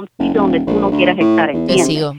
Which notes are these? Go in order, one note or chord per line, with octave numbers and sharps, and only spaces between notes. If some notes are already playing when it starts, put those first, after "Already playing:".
F#1
D#1
A#1
D2
A2
E2
C3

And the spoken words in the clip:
un sitio donde tú no quieras estar, Te ¿entiendes? sigo.